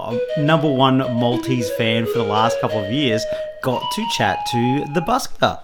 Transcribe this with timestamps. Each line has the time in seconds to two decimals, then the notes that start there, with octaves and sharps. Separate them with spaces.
0.11 B4
0.29 D#5
0.47 E5
1.03 D#5
1.17 D#5
1.31 E4
1.44 E4
1.59 B4
1.69 C#5
1.78 B4
2.04 G#4
2.14 A#4
2.35 B4
2.42 C#5
2.69 D#5
3.71 A#5
3.81 B5
4.00 A#5
4.18 G#5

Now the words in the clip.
uh, number one Maltese fan for the last couple of years, got to chat to the busker.